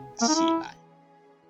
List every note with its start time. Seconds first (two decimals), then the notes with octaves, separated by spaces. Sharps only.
0.21 A#3
0.28 D#4
0.35 E4